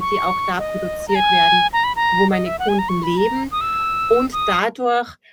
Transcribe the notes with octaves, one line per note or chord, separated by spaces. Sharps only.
C#6
D#5
A#5
G#5
A#5
B5
A#5
D#5
E5
F#5
G#5
A#5
C#6
B5
A#5
D#6
E6
D#6